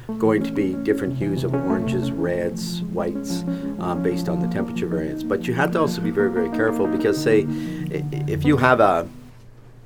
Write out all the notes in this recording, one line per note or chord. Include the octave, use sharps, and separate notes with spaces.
A3
E3
C#4
A3
C#4
C#4
C3
E3
C3
C#4
A3
C3
C#4
E3
A3
F3
F3
G#3
G#3
C#4
F3
C#4
G#3
F3
C#4
F3
F3
A#3
A#3
F3
D#4
D#4
A#3
F3
F3
A#3
F3
A#3
A#3
A#3
D#4
A#3
D#4
D#4
D3
A#3
D#4
F3
D3
D3
D3
F2
B3